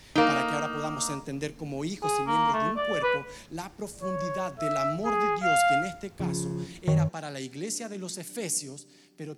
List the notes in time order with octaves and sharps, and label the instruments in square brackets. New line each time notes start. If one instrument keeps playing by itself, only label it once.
[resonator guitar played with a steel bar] A#3 D#4
[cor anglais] G#4
A#3
A3
D5
B4
[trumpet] C#5
E5
G#4
F5
[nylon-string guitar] C#3 F3
[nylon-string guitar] F#2 C#5 [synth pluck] D#3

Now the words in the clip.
para que ahora podamos entender como hijos y miembros de un cuerpo la profundidad del amor de Dios que en este caso era para la iglesia de los Efesios, pero